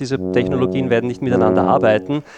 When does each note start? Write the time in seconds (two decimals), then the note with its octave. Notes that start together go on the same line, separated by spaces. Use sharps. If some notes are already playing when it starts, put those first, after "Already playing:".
0.13 F#2
1.29 F#2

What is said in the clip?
diese Technologien werden nicht miteinander arbeiten.